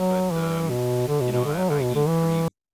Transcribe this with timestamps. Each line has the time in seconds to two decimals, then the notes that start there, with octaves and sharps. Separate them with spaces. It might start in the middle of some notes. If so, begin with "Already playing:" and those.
Already playing: F#3
0.31 E3
0.70 B2
1.08 D3
1.20 B2
1.32 B2
1.44 D3
1.57 F#3
1.70 D3
1.82 B2
1.95 D3
2.08 E3